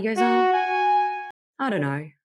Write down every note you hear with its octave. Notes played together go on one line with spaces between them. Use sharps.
F#4
G#5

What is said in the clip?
He goes, Oh, I don't know.